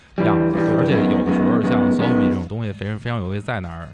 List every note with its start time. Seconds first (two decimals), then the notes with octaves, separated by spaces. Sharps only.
0.18 G2 E3 G3
0.54 G2 E3 G3
0.90 F#2 D#3 G#3 B3
1.27 F#2 D#3 G#3 B3
1.63 F#2 D#3 G#3 B3
1.99 F#2 D#3 G#3 B3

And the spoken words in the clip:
样子，对对对而且有的时候像 Sophie 这种东西非常非常有意思在哪儿？